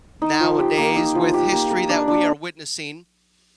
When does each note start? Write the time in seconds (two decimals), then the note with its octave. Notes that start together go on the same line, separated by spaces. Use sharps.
0.22 D#4
0.40 F3
0.59 G4
0.77 A#3
0.96 D#4
1.15 F3
1.34 G4
1.52 A#3
1.71 A#4
1.89 D4
2.08 D4